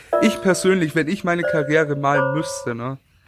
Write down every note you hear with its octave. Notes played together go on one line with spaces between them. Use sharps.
F4 A#4 D5 E5
C5 D5
C5 C#5 A#5 B5 D6